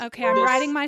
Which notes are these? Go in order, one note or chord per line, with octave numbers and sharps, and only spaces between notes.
C5